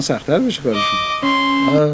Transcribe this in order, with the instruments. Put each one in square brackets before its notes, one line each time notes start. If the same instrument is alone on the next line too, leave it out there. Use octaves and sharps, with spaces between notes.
[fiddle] D#5 D6
[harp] C#4 [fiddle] C6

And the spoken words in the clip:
سختتر بشه کارشون.